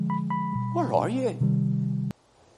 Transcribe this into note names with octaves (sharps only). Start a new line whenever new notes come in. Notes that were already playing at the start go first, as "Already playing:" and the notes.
Already playing: D3 F3 G#3
B5
B5
B2 G3
C3 D#3 G3